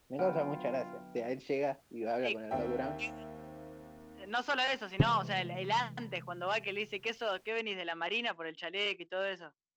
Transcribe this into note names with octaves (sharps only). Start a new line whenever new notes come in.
D3 F#3 B3 C4 F4 E5 G5 F6
D#2 C4 E5 G5
C3 E3 G#3 A3